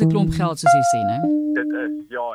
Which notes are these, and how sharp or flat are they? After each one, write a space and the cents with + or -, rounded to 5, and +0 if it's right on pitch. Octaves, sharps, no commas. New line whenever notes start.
E3 -40
F5 -10
D4 +40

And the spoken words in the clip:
'n klomp geld soos jy sê, né? Dit is. Ja,